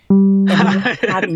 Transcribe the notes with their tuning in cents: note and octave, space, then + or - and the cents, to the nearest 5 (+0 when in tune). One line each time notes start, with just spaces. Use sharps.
G3 -5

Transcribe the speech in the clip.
Er kann